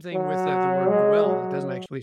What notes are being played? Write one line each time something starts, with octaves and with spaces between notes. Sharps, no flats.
F#3
G#3
F#3